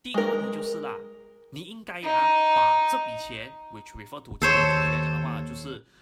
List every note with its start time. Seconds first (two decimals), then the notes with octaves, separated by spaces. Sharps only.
0.14 G#3 A#4
2.03 D#4
4.42 D#2 A4 C5 C#5